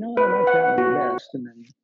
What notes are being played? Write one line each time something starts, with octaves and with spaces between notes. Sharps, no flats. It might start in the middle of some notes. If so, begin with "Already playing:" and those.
B4
F#5
F#4